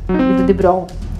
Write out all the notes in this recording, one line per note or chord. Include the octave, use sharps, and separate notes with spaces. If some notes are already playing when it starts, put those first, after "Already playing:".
F#3
D#4
C4